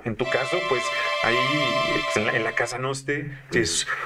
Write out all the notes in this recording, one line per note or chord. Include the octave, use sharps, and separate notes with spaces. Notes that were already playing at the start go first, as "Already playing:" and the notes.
D5 E5 C6 D6